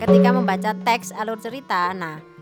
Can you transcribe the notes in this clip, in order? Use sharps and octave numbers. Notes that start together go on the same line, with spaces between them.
F#3 G#4 C#5